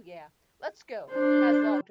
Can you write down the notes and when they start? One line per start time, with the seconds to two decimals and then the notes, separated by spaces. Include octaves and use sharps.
1.11 D4 C5